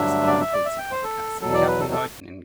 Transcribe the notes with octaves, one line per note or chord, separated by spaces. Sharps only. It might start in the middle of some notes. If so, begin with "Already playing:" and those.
Already playing: G2 D3 F#3 A3 D4 E5
D5
E5
D5
E5
G5
C5
A4
E2 B2 F#3 A4
D5
B4
A4
A4